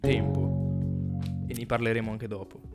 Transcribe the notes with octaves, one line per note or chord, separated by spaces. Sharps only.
F#1 C#3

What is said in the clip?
tempo. E ne parleremo anche dopo.